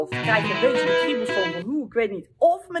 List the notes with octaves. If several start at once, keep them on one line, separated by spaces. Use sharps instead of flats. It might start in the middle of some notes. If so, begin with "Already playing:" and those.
Already playing: F#4
B2
D#3
E3
G#3 A4
E4
B4
D#4
E4 B4
A4
E4 F#4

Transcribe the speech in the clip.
Of krijg je een beetje de kriebels van, van hoe, ik weet niet of me